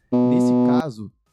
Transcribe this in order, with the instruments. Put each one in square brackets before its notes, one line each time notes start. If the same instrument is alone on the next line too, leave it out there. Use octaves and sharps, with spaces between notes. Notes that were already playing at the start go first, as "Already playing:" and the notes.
[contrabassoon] B2